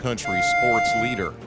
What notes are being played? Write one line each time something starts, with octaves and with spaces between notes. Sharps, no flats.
F5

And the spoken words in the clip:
Country sports leader